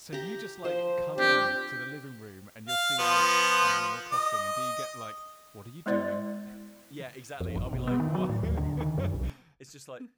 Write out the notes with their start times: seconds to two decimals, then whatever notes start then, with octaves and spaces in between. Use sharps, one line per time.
0.13 G4 A#5
0.64 F3 C5
1.18 C4 D4 G4
2.69 F5
2.99 F3 B3
4.12 D#5
5.86 G#3 B3 E4 C5 D5
7.40 F2
7.56 G#1
7.73 B2
7.87 B3
8.00 D#3
8.15 F#3
8.29 A2
8.43 D#2
8.57 D3
8.81 D#3
8.98 F#2
9.13 B1